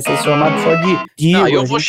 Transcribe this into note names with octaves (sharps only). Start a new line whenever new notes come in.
A#3 D#5
D3
C#2 C#4
G#3 B3
E5
E5 C6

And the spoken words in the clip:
ser chamado só de, de Não, Igor, eu vou gente...